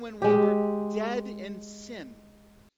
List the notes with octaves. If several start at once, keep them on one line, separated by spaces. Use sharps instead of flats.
G#3 G4